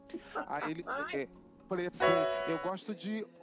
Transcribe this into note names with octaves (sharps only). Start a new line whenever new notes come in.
F#4 B4 C#5 E5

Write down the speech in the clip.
Aí ele é, falei assim: Eu gosto de,